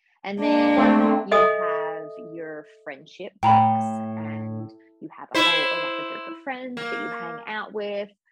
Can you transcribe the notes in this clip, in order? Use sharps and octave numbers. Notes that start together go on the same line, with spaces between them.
A#3 D4
A3 C4
A4 D#5 E5 G#5 D#6
A2 G5 A#5 B5
E4 C5
A#3